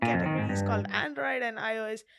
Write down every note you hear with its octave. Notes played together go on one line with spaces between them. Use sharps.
A#2
F2
D#3
G#2
G2